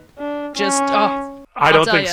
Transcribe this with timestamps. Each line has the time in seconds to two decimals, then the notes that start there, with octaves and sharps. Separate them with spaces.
0.18 D4
0.56 C#4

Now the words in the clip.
Just oh. I don't think ya.